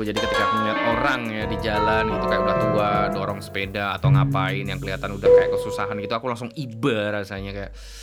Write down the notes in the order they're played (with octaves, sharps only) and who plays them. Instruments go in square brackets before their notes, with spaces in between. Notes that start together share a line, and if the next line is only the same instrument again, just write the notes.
[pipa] A3 C5
A#3 C#4 C#5
[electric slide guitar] D4 D#4
[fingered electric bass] E1 [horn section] A#3 B3 E4
[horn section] A4 A#5
[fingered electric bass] F#3 [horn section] C5 D5 E5
[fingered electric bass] B2 E3 G3
[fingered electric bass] D3 G3 G#3 [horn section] E3 E4 F4
[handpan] C#3
B4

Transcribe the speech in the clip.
Jadi ketika aku ngeliat orang ya di jalan gitu kayak udah tua dorong sepeda atau ngapain yang kelihatan udah kayak kesusahan gitu aku langsung iba rasanya kayak